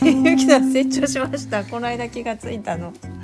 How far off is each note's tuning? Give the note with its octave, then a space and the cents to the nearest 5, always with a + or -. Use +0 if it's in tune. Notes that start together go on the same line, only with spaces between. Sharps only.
C4 +15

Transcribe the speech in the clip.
ゆうきさん成長しました。この間気がついたの。